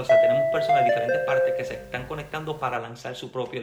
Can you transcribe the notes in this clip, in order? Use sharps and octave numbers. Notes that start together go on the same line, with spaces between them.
E5
F5
D5
C5
C5